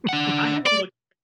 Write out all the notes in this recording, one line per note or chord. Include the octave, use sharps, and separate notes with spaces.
D4 F#5
D5